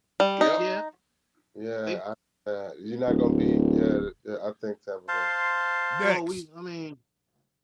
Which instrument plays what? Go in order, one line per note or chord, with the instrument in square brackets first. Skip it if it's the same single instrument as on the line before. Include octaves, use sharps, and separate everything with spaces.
[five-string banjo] G3
D#4
[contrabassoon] D1
[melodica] C5 F5 A5 C6